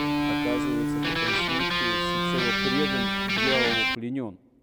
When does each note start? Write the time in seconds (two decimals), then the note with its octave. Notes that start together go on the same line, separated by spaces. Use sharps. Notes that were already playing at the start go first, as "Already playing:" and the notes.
Already playing: D3
1.04 E3
1.16 E3
1.26 G3
1.33 E3
1.37 F3
1.49 E3
1.60 F3
1.71 F3
2.38 G3
3.29 G3
3.37 A3
3.47 C4
3.54 A#3
3.64 D4
3.71 C4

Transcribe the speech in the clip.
оказывается в таком случае всецело предан дьяволу, пленен